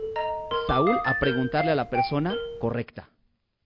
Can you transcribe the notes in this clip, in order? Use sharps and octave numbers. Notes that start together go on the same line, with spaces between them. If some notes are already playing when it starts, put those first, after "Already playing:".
Already playing: A4
D#5 A#5
A#4 C6
D6
F5 D#6
A6
A#4 G6
F5
G5
A#4